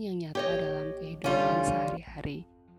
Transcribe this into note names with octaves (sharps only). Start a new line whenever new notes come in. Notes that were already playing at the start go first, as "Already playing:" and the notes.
G4 C#5 D#5
D3 G3 C#4 F4